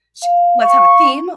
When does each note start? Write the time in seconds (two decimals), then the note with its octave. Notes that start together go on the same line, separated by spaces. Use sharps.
0.22 F5
0.63 C#6